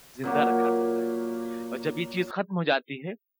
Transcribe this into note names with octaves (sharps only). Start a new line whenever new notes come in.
A#2 F#3 A#3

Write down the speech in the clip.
زندہ رکھا کرتا ہے۔ اور جب یہ چیز ختم ہو جاتی ہے،